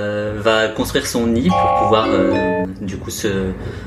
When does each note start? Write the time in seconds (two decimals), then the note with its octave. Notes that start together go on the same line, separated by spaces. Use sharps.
1.49 C5 D5 F5 G5 G#5 C#6
2.02 C#4 E4 F#4 C5 C#5
2.31 A4 D#5 A5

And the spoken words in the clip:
va construire son nid pour pouvoir du coup se